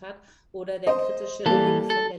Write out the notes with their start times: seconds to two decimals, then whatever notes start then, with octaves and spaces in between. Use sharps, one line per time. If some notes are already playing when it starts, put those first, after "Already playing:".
0.87 C5 D#5
1.46 E3 G3 A#3 A4
1.90 A4